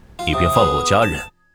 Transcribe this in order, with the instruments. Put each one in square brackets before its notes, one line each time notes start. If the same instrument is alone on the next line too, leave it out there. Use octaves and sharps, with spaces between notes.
[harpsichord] F4
[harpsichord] C3 [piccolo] D#6
[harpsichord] B3 G#4
A5